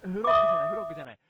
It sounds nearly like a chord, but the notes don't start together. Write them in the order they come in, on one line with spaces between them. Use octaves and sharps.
D6 E5 D#6